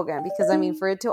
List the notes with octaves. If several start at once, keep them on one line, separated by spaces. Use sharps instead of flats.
G5
D5
D#5
D#4